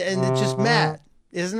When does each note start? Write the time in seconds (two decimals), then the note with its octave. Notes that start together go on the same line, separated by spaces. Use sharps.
0.11 C3
0.57 C3
0.68 D#3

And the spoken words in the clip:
and it's just mad, isn't